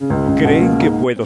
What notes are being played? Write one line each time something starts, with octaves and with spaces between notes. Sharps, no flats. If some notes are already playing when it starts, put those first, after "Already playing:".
Already playing: C#3
C#2
C#2
B2
A#3
G#2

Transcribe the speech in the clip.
¿Creen que puedo